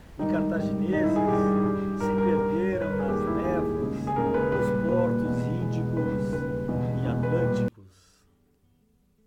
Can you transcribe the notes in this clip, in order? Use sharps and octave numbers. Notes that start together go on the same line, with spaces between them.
G#2 D#3 G3 D#4
G#2 D#3 G3
G2 D#3 G3 D#4
E4
G#4
G2 D#3 G3 G4
G2 G3
G2 G3 A#4
A#4
G2 G3 A#4
G2 G3 C#5
B4
A#4
G#4
D#2 D#3 G#3 G4
E4
D#2 D#3 G#3 G#4
D#2 C#3 G#3
G#4
D#2 C#3 G#3 A#4
B4
A#2 G3 B4
A#2 G3 B4
E2 B2 G#3
E2 B2 G#3
D#2 C#3 G3 B4
D#2 C#3 G3 B4
E2 B2 G#3
E2 B2 G#3
B4
A#2 G3 B4